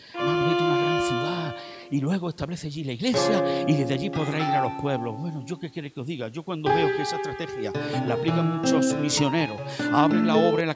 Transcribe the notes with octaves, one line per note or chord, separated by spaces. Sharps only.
F4 D5
C#3 F3 G#4 D6
G4 G#4
G5 A5 E6
G4 G#4
D3
C3
A#4
E3
C4
D3
A#5
G#5
C#3
D4
A3
A4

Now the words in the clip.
hermano, vete a una gran ciudad y luego establece allí la iglesia y desde allí podrá ir a los pueblos. Bueno, ¿yo qué quiere que os diga? Yo cuando veo que esa estrategia la aplican muchos misioneros, abren la obra en la